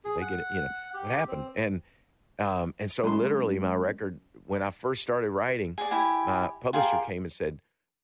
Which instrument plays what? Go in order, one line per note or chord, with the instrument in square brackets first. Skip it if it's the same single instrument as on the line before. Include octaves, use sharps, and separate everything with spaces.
[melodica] G#4
F#5
G4
C4
[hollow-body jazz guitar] F#2 C6 [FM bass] G#3
[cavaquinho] G#4 D5
E4 G4 G#5
F4 G4 G#4 A#4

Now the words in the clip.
Did they get it? You know what happened?" And um, and so literally, my record when I first started writing, my publisher came and said,